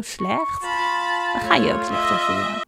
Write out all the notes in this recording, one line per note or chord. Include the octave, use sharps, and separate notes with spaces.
C#6
F4 A5 B5
A3 C#5
D#5 E5